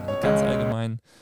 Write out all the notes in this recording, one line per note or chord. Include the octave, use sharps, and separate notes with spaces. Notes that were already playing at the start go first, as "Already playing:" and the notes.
Already playing: C#2 B2
C#5
C#2 C#3 G#3